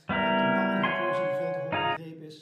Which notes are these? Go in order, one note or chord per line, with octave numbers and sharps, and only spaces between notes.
G3 B3 E4 A#4
C#5 F#5 G#5 C6
D#4 F4 G#4 A#5